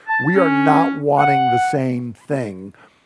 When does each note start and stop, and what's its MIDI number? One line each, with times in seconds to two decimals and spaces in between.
0.07 0.30 81
0.35 0.97 61
1.18 1.73 78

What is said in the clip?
We are not wanting the same thing.